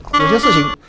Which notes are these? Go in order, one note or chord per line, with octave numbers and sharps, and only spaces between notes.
D4
C#4
D4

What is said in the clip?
有些事情